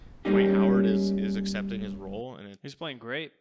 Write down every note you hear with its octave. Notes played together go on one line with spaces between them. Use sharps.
G3 G#3 A#3 C#4 D#4 G4